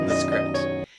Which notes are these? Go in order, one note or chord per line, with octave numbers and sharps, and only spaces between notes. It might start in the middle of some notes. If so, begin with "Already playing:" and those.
Already playing: F#2 D#3 F#3 B3 E4 D#5
D#5
D#5
C#5